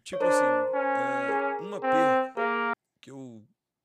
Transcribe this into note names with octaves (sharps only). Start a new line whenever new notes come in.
C#5
D4 A#4 C5
C#4
G#4 A#4
C4
A#3 G#4 A#4